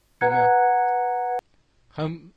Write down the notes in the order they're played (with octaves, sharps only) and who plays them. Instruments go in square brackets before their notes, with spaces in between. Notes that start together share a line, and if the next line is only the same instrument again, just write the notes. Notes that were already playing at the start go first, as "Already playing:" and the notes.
[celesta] B4 F#5 A#5 F#6 G#6 C#7